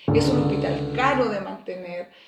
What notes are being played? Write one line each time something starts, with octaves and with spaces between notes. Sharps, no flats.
C#2 D3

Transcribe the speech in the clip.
Es un hospital caro de mantener.